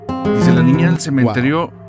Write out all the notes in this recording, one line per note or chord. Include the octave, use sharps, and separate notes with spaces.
C4
G#3
F3
E3
C3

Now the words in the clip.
Dice, la niña del cementerio